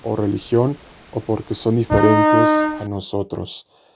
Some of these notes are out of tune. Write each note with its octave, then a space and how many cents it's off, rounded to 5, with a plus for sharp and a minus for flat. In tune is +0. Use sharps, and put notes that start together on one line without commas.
D#4 -20